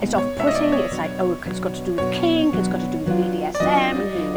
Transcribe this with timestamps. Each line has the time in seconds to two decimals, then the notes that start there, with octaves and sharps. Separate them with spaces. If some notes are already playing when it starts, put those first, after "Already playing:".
Already playing: B2 G#3 B3 D#4
0.18 C#5
0.37 B2 G#3 B3 D#4 E5
0.47 D#5
0.55 D5
0.72 C#5
0.91 B2 F#3 B3 D4
1.45 B2 F#3 B3 D4
1.98 B2 F#3 B3 D4 C#5
2.52 B2 F#3 B3 D4
3.06 F#3 B3 D4 F4
3.55 D5
3.60 F#3 B3 D4 F4 D#5
4.14 F#3 B3 D4 F4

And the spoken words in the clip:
It's off-putting. It's like, oh, it's got to do with kink. It's got to do with BDSM. Mm-hmm.